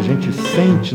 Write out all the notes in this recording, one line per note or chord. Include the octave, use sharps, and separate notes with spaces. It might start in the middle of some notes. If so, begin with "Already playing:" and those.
Already playing: F#3 G4 A4
C#3
C#3
A3
C5
F#3 A4 B4
A2